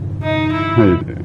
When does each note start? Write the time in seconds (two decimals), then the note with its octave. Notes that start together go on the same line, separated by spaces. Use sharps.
0.22 D#4
0.53 E4